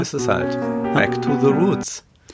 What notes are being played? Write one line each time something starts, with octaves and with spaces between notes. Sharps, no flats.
B2
C#4
A#3
G4
B2
B3
G3